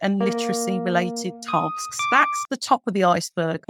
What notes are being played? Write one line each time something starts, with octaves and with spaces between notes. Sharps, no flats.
A#3
D#6
D6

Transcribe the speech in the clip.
and literacy related tasks. That's the top of the iceberg.